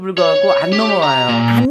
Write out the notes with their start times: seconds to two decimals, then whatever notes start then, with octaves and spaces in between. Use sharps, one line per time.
0.18 C#5
0.73 G4
1.03 A#5
1.29 A#2